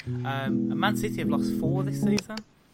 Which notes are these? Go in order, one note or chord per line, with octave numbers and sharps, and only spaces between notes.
B2
G#3 B3 E4
B2
G#3 B3 E4
C#3
G#3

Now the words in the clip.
um, and Man City have lost four this season,